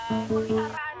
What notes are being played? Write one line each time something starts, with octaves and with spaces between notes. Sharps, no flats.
A2 A3
A2 A3
A2 A3